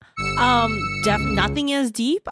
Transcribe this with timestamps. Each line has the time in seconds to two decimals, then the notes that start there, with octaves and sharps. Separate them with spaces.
0.16 G1 E6 C#7
1.10 C#2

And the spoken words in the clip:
Um, def- nothing is deep.